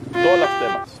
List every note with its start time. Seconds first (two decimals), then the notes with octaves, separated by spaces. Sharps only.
0.15 F4
0.44 G4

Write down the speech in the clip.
todos los temas.